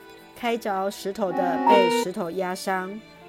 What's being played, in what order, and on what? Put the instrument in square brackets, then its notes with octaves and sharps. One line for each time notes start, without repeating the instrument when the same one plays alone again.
[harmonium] C4 C#4 F#4
[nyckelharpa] B3 A#4 [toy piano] A#5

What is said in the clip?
开凿石头的被石头压伤，